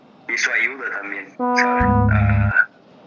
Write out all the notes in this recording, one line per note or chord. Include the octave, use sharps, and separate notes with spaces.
B3
D2 G#2